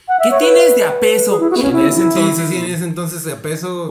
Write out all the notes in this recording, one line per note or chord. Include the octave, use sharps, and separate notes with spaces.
F#5
E5
C#5
B4
G#4
E4
F#4
B3
C#4
E4
E4